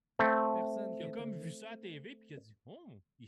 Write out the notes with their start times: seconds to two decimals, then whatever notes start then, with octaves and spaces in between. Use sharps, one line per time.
0.19 A3 C4